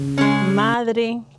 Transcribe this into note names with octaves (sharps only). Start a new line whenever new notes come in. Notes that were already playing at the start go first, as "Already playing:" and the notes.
Already playing: C#3
G#3 C#4